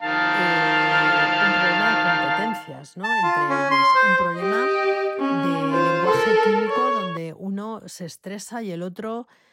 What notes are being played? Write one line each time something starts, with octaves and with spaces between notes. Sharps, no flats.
D#3 F5 A5
A5
F4
C#4
C6
C5
G4 D#5
C#4
F4 C5
A4 A#4
C#5